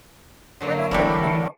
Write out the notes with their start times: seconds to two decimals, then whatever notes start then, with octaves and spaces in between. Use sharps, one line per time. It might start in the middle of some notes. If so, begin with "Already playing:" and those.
0.61 D3 F#3 A#3
0.91 E3 G3 D4 E4 A4 A#4